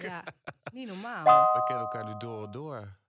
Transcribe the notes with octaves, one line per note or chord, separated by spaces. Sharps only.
D#5 F#5 C6 D#6